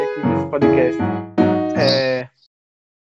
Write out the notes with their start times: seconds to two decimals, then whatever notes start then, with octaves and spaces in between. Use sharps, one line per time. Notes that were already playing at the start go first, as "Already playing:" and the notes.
Already playing: G#4 B4
0.23 F#2 C#3 E3
0.61 E2 C#3 E3 E4 G#4
0.99 G#2 F#3
1.38 G#2 F#3 D#4 F#4
1.76 B2 F#3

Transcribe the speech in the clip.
aqui nesse podcast. É...